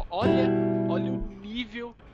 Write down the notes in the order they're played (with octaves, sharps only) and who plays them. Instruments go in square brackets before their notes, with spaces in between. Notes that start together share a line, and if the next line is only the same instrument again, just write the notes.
[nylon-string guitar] B2 G3 E4